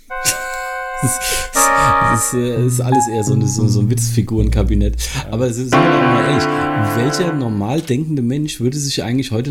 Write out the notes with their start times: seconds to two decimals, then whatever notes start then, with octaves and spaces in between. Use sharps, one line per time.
0.10 C5 F#5
1.55 C#4 A#4 D5 D#5
2.57 B2
2.92 G#5
3.27 C3
3.59 A#2
4.38 A#1
5.72 D3 C4 E4 F4 G5 C#6